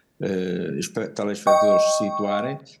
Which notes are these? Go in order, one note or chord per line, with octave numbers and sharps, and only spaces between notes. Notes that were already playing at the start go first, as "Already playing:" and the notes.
D#5 G5 C#6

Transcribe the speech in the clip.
uh, telespectadores se situarem,